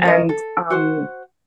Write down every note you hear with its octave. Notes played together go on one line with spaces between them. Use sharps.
C#4 A#4 D#5
A4
F#4 C5 F#5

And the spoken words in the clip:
and um